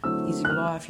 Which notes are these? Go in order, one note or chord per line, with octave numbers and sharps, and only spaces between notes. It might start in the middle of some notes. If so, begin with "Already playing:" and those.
D3 F#3 A3 C4 E4 E6
F#6
F6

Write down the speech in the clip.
is your life.